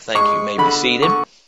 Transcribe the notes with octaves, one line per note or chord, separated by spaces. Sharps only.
G#3 C#6
D3 B5
D3 C#6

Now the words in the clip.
Thank you. you may be seated.